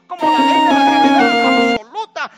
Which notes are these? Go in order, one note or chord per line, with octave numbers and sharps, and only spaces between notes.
D#4 A#5
C#4
D#4
C#4 G#5
D#4
C#4
A#3 F5
A#3
C4
A#3